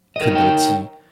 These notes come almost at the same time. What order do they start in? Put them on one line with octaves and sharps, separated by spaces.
D#5 A#4 D#4 C#5 G5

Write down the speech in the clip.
肯德基，